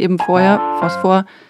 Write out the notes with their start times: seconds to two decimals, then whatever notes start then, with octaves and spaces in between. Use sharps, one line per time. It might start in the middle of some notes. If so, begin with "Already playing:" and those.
0.20 G#5
0.35 C3 C4 E4 F#5 A5
0.53 D4 F4 A4
0.82 F#2 C5 F5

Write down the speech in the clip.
eben vorher Phosphor